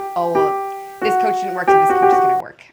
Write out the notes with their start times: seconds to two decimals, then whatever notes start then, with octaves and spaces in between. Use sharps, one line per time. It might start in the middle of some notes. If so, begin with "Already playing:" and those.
Already playing: G4
0.35 G4
1.01 F#4
1.67 G4
1.89 F#4
2.02 G4
2.12 F#4